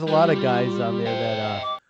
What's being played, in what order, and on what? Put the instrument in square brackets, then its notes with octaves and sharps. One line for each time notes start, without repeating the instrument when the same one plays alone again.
[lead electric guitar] G3 [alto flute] F4 [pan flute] B4
[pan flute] G4
[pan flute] C5 [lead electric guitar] E5 G5
[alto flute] D#5
[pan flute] D6